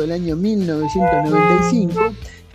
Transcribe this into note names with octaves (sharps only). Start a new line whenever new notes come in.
A5
B4 F5
F3 G#4
A4